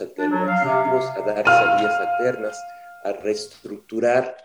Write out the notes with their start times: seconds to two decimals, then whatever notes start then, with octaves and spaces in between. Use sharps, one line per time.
0.18 D4
0.30 F#3
0.48 F5
0.64 C3
1.45 F5 F6 D#7